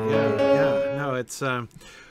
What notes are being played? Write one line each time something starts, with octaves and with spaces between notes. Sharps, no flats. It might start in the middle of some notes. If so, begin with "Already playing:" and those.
Already playing: A2
C#4
G#3
C#4
C#3